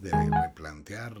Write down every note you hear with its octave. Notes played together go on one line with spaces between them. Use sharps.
D#2 D#3 G#3 G#5
G#5
F#5